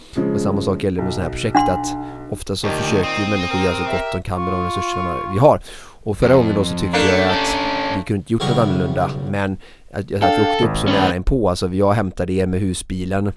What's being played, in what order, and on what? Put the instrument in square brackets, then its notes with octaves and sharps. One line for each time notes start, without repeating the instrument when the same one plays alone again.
[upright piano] C#3 F3 G#3
B1
[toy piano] D4 F#5 C6
[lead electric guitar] D2 [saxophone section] A#2 D#3 [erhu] G4
[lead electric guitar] C4 [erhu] D#6
[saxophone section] G4 A#4
[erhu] E5
[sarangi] F4 [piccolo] C#6
[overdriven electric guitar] F2
[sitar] A3 A#3 D4
[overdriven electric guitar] C#4 A4
[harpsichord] B1 E2 C#3 G3 A#4 C#6
[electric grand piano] D4 F5 G5 [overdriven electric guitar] A4
[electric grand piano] G#1
[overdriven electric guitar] C#4 B4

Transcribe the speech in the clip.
Och samma sak gäller med sådana här projekt att ofta så försöker ju människor göra så gott de kan med de resurserna vi har. Och förra gången då så tyckte jag att vi kunde inte gjort något annorlunda men att, att vi åkte upp så nära inpå, alltså jag hämtade er med husbilen.